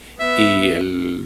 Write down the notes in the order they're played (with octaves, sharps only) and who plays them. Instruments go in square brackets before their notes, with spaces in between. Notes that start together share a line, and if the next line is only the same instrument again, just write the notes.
[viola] B3 [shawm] E5